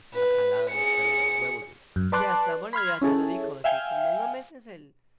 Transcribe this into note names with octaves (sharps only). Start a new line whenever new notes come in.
B4
G#4 C#7
F#2
B4 D5 A5 C6 D6 F#6
B5 C6 F6 G#6
C#4 E4 G#4 A4
E5 F5 G5 G#5